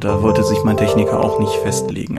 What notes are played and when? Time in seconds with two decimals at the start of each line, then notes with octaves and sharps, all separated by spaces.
0.08 F2 D3 G3 A4 C5
0.28 A4 C5
0.48 A4
0.68 G4
0.78 E5
0.88 A#4 D5
1.08 C5 E5
1.28 A4
1.47 A4
1.67 C3 G3 A4